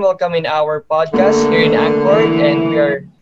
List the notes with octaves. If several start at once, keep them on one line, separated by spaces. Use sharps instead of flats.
D3 A3 A#3
E3